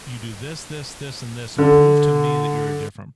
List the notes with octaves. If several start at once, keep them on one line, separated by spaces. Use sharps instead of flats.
D3